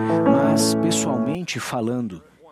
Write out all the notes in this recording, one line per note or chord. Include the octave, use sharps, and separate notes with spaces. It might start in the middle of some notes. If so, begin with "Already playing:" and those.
Already playing: A2 A3
E3
C#4
A2
A3